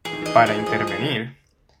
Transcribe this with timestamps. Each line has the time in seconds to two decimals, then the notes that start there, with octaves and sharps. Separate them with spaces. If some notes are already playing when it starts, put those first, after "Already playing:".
0.05 E3 G#4
0.13 D#3
0.22 E3 D#5
0.37 F3
0.46 G#4
0.66 F3 D#5
0.87 G#4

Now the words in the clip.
para intervenir.